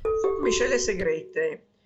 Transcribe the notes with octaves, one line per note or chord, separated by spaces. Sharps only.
A4
G4
F#4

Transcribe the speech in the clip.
sono miscele segrete.